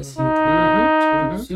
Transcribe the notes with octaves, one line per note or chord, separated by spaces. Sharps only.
D#4